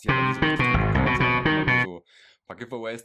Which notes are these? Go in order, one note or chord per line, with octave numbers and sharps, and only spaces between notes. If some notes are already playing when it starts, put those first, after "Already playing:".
C3
D#3
B2
G#1
C2
B2
B2
D#3
B2